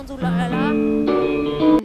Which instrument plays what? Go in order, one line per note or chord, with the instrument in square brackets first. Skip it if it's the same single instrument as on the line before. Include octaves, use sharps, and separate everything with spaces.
[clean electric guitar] F2
D2 D3
F#4 A#4 D5
D3
D3
D#4 B4